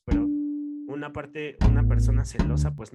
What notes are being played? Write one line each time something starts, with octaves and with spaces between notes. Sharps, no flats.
D4
A1 B3
D2